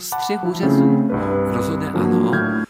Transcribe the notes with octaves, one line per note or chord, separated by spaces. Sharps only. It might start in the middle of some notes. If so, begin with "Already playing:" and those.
F#5 A5 B5 D6
F3 E4
C#3 A3 C4 C#4
C2 G2 B4
D3 F3 F#3 A#3
A2 D3 F6 G6 G#6